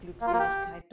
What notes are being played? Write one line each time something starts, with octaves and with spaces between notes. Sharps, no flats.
A#3
F4
A#3
G4